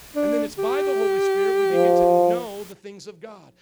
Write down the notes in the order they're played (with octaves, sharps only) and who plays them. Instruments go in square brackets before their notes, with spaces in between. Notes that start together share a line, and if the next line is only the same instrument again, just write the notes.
[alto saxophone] D4
G4
[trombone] F3